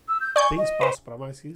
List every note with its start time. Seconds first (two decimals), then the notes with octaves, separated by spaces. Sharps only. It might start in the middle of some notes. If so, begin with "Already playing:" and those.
0.09 E6
0.21 G6
0.36 D5 G#5 C#6 G6
0.58 D#5
0.81 B4 C5